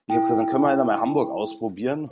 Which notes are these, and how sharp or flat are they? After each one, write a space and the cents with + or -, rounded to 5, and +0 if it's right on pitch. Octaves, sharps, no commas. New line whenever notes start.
E4 +0 G5 +0